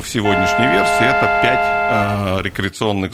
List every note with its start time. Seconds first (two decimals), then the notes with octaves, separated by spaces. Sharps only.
0.25 G#3 F5 A5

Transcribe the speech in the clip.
в сегодняшней версии это пять э, рекреационных